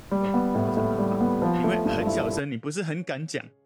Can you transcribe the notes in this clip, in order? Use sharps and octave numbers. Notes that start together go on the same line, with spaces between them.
G3
B3
A2
A2
G3
B3
F3
A3
G2
E4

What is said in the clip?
爸爸或者阿爸，你会很小声，你不是很敢讲。